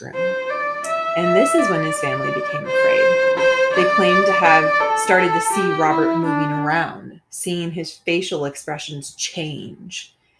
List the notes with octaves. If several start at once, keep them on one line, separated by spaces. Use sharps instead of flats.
C5
D5
E5
E5
D5
C5
C5
D5
D5
A4
A4
G4
E4
D4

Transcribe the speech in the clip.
room. And this is when his family became afraid. They claimed to have started to see Robert moving around, seeing his facial expressions change.